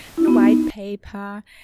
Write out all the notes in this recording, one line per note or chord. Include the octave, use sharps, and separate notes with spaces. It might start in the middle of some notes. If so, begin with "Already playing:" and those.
E4
F#4
B3
D#4